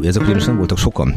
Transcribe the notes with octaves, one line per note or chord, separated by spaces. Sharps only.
D#3
G3
A3
D#3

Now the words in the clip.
Ezek ugyanis nem voltak sokan.